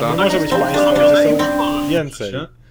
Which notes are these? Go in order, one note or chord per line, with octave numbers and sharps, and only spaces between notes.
G2
D#4
F3 C4
D4
G2 D4
G2 C4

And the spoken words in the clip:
Tam nie może być państwa, gdzie są więcej.